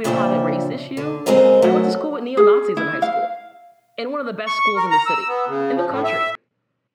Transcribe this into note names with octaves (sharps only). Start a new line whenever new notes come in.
A#2 C#3 F3 D4 E5 G5
D3
C#3 G#3 C4 A#4 D#5 F5
F#3 A3 F#4 A4 A#4
G#4
E4
F5
C#6
A#4
A#5
E6
B3
C#3
F3
A2
E5